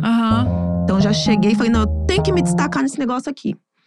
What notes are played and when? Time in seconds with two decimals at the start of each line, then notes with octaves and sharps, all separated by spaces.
0.31 G#2
0.46 F2
1.00 D#3
1.26 G#3
1.74 D#2
2.17 D#3
2.34 F3